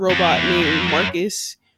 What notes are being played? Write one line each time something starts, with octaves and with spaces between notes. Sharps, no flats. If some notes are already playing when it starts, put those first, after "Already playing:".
F2
E2
F2
F#2